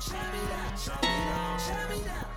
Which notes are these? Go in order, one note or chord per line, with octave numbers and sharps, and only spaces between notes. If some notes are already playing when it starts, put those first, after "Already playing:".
G3 F#4
F3 B4 E5 A5 A#5 C#6